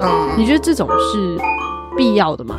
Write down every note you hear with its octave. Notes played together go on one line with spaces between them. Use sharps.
D#4 G#4 F5 A#5 C#6 D6
F5 G5
E4 A4 C5 D5 D6
G5 A5
C#6 D6
F4 C5